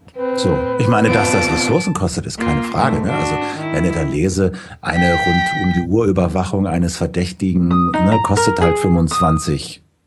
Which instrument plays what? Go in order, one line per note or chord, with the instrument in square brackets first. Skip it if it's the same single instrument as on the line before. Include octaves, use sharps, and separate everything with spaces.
[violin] C4 [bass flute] B4
[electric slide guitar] B3 C4 F4 [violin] A5 D7
[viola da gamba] A#3 F4
G#2 D3 A3
D4 F#4
D#3 E4
[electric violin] G5 B6
[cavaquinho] D#6
D#4
A#5
A#4
G#4
D#6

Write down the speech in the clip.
So, ich meine, dass das Ressourcen kostet, ist keine Frage. Ne? Also wenn ihr dann lese, eine rund um die Uhr Überwachung eines Verdächtigen ne, kostet halt 25